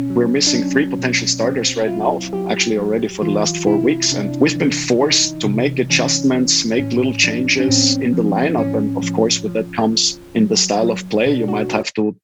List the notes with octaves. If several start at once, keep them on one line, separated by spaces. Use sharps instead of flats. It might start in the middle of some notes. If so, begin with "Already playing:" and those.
Already playing: B2 C#4
F#3
D4
F#3 C#4
B2
F#3 C4
E4
F#3 F4
F#3 G4
F#3
E3 F4
C3 E4
C3 D4
E3
E3 D#4
C3
E3 C#4
E3
A2 C#4
F3 D4
C#4
A2 C4
F3
A2 C#4
F3
F3
F3
F#3
F#3
B2 D4
F#4